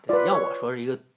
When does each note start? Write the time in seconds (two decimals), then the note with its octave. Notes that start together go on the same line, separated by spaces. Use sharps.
0.09 F4 B4 D5
0.32 C#5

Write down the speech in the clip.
对，要我说是一个